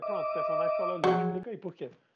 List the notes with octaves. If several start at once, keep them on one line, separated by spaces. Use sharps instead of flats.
D#5 E5 D6
F3 F#3 F#4 G#4